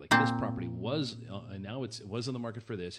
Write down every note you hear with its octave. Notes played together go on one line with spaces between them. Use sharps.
A#2 A#3 C4